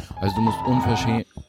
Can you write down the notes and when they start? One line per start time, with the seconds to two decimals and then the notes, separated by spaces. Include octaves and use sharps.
0.17 G#5
0.27 A5
0.36 A#5
0.46 F1 A5 B5
0.65 G#5 A#5
0.73 F2 C3
0.83 F#5 G#5